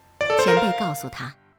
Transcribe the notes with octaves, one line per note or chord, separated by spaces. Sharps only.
D5
A4
C5
A#4
F5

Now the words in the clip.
前辈告诉他：